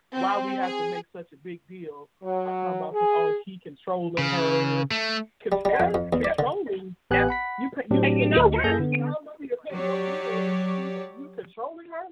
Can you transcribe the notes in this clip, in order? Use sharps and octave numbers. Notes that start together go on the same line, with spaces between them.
C4
G#4
F#3
G#4
C#3
A3
G3
G3
F2
F2
E2
D5
D3
A1 B3 G4 B4 G#5 F#6
F#5 B5 B6
A2 F#3 C4 D4 G4
D2
F#2 A#3 G#4 A4 G6 A#6
D3 B3
F#3 G4 C#5 D5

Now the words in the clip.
why we have to make such a big deal. I'm talking about some oh he controlling her. Con- Yeah. what? Controlling? Yep. You pay you, And you know you're using her money to pay your bill, and she and you controlling her?